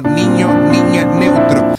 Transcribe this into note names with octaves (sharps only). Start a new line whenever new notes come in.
A#2 D4
A#2
C4
F3
D4
F3
A#2 C4
A#2
F3
F3 C4
D4
A#2 E4
A#2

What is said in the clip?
niño-niña neutro,